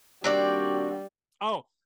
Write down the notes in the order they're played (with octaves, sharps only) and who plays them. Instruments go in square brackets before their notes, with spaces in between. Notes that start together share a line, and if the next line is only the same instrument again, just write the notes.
[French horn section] D#3 A#3 D4 [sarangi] G3 [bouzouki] C4 F#4 D5